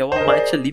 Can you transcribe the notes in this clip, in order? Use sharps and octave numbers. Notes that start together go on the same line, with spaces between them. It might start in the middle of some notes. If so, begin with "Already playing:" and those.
G#4 A#4 C5 D5 D#5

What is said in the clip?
é o All Might ali